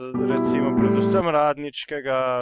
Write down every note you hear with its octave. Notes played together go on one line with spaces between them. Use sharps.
B2 G3 G4
E4
B2 G3
A2 G3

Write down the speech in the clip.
recimo, predvsem radničkega,